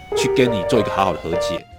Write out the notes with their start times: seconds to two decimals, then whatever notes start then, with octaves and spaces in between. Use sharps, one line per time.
0.12 G#4
0.17 G4 A#4
0.46 A#4 D5
0.63 D5
0.75 C5 D#5
1.32 A#4 D5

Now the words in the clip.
去跟你做一个好好的和解。